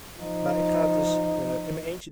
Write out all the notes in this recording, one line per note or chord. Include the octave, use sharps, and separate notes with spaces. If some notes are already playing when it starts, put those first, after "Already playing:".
F3 D#4